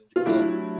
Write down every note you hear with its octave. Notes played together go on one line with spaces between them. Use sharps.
F4
F#3 A3 D4 E4 G4